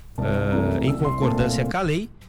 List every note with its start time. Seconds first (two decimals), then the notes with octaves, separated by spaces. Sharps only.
0.18 C2 A5
0.52 C3 E3 A3 A#5
0.87 C2 E6
1.05 C6
1.22 A#2 A3 C4 A5
1.39 F5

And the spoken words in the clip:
uh, em concordância com a lei,